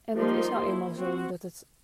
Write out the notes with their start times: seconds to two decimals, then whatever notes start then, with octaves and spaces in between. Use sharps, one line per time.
0.15 F3 G3 A#3 D#4 C6
0.66 E4
0.96 C4 F#4